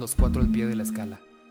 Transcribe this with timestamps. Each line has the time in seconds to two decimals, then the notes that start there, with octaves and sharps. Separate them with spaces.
0.18 D#2 F#3
0.41 A3